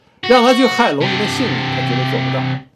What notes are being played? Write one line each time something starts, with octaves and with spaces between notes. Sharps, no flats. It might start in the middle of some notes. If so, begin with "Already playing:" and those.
F#4
C3 D4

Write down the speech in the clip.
让他去害龙云的性命，他绝对做不到。